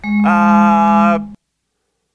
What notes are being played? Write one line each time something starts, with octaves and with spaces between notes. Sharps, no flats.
G#3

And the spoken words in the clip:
Uh,